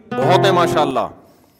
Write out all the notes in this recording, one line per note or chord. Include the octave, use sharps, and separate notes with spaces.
B3
C3
F3
C4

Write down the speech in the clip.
بہت ہیں ماشاء اللہ